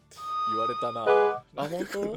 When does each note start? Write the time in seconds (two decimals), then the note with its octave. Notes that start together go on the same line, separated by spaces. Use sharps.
0.21 D#6
1.07 G#3 G#4 B4 D#5 F#5 D6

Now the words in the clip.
言われたな、あ本